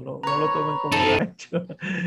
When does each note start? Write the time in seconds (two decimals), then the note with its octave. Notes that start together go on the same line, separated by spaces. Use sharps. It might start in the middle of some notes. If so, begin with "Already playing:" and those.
0.23 B4 C#5 A#5
0.92 F#2 D#4 A4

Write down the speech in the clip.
No, no lo tomen como gancho.